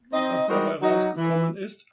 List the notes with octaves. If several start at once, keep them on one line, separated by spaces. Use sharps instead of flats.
C4 D#4 D#5
G3 G#3 D#4 F#4 A#4 C5
F#3 D#4 F#4
E3